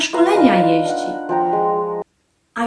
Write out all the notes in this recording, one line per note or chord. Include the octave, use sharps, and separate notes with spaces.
F4 B4 A#5 C6
D#4 F4 D5
D4 F#5
F3 G5 A#5
G#3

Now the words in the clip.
szkolenia jeździ. A